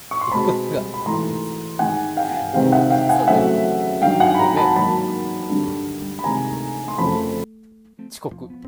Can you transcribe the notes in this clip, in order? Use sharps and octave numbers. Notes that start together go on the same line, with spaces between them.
C#6
C6
B2 G#3 C4 A5 B5
B5
G#2 E3 A3 A#5 C6
G#2 D#3 G#3 F#5 G#5
F5 G5
C3 D#3 G#3 C4 F5 G5
E5 F#5
F5 G5
F#5 G#5
C#3 F#3 A3 C4 E5 F#5
G2 D#3 F#3 F5 G5
F#5 G#5
B5
G#5 A#5
A5 B5
G#2 D#3 F#3 A#3 A5 B5
G2 D3 G3
B5
C3 D#3 G#3 G#5 A#5
C6
F2 C#3 F3 A3 C4 A5 B5